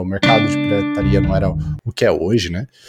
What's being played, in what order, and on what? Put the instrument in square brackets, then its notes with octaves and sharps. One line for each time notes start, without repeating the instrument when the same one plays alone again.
[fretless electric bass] C#3 G#3 B3 [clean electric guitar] D4
[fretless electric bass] C2
G1 D#2 D3